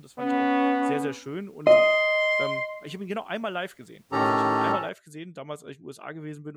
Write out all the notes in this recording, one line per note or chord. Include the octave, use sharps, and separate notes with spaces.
B3 C#4
D#5 C6
A2 D#3 C#4 G4 A4 A#5